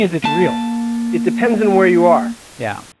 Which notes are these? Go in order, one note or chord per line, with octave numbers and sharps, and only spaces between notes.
A#3 A5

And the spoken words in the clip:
is it's real. It depends on where you are. Yeah.